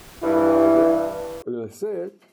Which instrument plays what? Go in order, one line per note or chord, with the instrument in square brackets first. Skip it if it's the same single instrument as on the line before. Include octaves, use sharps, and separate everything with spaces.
[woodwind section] G2 E3 [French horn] E4